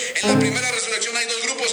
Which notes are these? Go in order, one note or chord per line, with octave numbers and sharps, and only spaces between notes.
G#3
C4
D3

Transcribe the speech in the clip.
En la primera resurrección hay dos grupos.